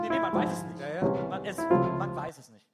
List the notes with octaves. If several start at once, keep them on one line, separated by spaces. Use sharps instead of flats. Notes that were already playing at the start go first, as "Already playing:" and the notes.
Already playing: G#2 F4
E4
G#2 F3 G#3
C2 C3 E3 G#3 C#4
E4
C#2 C3 F3 A3 C4 F4